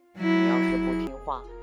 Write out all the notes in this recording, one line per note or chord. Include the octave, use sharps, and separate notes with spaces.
F#3 E4